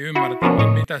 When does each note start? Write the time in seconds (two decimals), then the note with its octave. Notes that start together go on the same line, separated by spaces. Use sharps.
0.15 E4 F#4
0.42 F3 A#3 B3 C#4 D4
0.58 A2 C#5 D#5